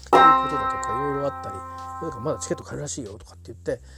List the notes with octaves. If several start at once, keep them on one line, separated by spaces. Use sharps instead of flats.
C4 A#5 E6